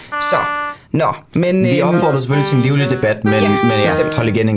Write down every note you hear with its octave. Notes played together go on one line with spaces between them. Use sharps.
D4
F3
G3
F#3
G4
D#3